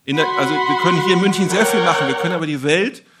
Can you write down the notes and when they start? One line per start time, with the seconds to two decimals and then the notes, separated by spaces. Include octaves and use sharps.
0.12 F#4 F#5 B5 C6
1.48 A#4 C#5 D5 F#5 G5